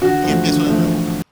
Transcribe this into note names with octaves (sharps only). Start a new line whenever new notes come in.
D3 F#4
F3 A3
D3
F3 A3